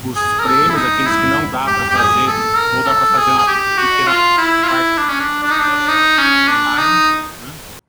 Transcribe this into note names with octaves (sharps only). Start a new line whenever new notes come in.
G#4
A#4
A4
E4
D#4
E4
G4
G4
G#4
A4
A#4
A4
G#4
G#4
G4
F#4
F4
E4
F4
E4
D4
C#4
D4
D4
D#4
D4
D#4
C#4
D4
D#4